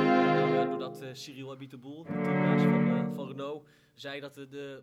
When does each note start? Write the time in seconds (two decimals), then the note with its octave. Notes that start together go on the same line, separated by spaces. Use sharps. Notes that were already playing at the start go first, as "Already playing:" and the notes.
Already playing: D#3 G#3 C4 F4
2.07 D3 F#3 A#3